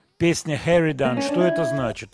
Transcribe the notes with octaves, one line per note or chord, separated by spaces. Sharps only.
A#3
C#4
D4
E4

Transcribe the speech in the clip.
песня Harridan. Что это значит?